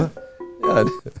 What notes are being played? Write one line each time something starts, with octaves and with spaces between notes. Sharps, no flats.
C5
F4
F#4 C#6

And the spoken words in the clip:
mı? Yani,